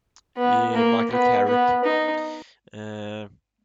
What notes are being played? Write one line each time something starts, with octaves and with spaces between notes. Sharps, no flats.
B3
A#3
B3
B3
D#4